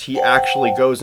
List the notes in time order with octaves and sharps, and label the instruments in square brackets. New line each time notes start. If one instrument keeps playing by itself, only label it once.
[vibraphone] C5 F#5 G5 A5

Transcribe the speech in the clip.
he actually goes